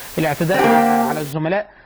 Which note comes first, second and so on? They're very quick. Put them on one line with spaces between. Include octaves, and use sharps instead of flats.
C4 G4 A#3